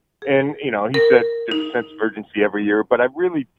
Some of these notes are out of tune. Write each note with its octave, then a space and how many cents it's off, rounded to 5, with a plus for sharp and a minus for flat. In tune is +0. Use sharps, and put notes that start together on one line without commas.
G#4 +20
A#4 -5
D#4 +20